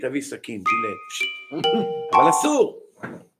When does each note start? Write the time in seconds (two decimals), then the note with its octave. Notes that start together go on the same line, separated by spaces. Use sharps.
0.66 D#6 C7 D7 D#7
1.21 D7 F#7
1.64 A#4 G5 F#7
2.13 F#5 G5 A5 C6 C#6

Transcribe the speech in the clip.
תביא סכין, ג'ילט, אבל אסור.